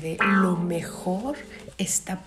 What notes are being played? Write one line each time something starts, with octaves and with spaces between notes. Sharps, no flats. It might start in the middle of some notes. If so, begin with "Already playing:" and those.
G3 A3 C4 G#4